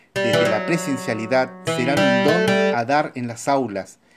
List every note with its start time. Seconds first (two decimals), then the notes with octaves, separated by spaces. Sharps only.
0.16 G3
0.33 E3
0.45 F#3
1.67 E3
1.97 G3
2.28 A3
2.48 G3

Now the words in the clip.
desde la presencialidad serán un don a dar en las aulas.